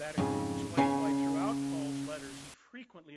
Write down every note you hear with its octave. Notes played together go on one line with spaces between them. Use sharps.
F2 G#2 C#3
C#3 C#4 F5 G#5